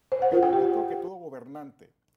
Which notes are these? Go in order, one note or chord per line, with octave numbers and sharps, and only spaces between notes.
C5
F#5
F4
G5
G4